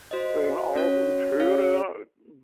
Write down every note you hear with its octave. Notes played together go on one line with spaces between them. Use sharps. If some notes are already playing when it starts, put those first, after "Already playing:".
F#4 C5 D#5
C#4 F#4 C#5
C#4 G#4 C#5 F5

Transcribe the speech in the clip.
äh, auch und höre,